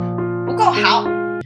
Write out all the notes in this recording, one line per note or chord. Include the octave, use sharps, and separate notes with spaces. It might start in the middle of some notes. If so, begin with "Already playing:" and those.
Already playing: A#2 F3
F4
F4
G#3
F4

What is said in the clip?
不够好，